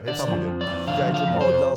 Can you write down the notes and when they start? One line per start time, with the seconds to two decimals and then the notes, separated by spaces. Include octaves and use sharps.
0.08 D3 D5
0.28 F3
0.48 F2
0.61 D5
0.68 F2
0.87 D3 F5
1.07 F3
1.14 F5
1.27 F2
1.41 C5
1.47 F2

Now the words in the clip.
Hepsini Tamam. biliyorum ben. Hikaye çok iyi Ondan biliyorum.